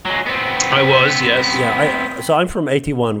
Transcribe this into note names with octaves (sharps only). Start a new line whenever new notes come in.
F#3 G#3
B3 C4